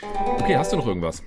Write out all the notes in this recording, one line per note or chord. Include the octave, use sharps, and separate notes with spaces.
G#3
G3
B3
G3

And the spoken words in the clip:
Okay, hast du noch irgendwas?